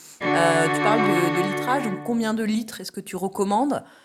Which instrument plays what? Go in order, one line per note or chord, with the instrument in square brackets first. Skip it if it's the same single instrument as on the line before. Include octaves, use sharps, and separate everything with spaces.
[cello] D3 F#4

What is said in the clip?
Euh, tu parles de, de litrage, donc combien de litres est-ce que tu recommandes?